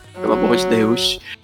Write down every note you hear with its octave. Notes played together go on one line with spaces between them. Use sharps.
F#3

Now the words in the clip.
Pelo amor de Deus.